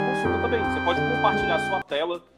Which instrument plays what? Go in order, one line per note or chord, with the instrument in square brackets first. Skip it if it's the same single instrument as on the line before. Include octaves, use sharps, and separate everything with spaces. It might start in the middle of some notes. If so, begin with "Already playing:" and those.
Already playing: [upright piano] D#3 G3 [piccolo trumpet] G#5
[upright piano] F2 [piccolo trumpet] G5
[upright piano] C4
D3
G#3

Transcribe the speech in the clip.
consulta também. Você pode compartilhar a sua tela.